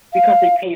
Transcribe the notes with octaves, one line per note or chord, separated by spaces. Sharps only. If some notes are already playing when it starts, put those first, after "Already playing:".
F5